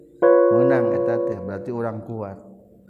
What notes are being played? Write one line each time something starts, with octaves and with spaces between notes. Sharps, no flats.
F4 B4 C#5